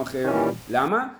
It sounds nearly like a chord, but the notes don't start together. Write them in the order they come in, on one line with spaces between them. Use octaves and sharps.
D#3 C#4 E3 A#2 G3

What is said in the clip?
אחר. למה?